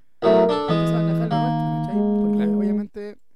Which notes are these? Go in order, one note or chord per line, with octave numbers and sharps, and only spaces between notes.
E2 F#3 A3 A#4
D4 A4
E3 G#3 B3
D#3 A#3
G#3